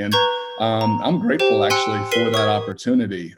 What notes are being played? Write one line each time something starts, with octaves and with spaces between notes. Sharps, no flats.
B4 A#5 C#6 G6 G#6
A#5
G4 C5 G5
G5 G#5 C6 E6 F#6 C#7
A#4 B4 B6 C7 D#7 G7
C#6 D#6 G#6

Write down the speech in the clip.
And um, I'm grateful actually for that opportunity.